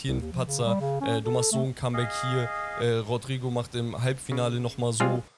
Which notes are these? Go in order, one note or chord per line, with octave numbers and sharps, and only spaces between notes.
C2
D#2
F3
C#3
G3
C#3
C#4
A4
A3
G#4 D#5 F5
C#3
G3 G#3 C4 F4 G#4 F5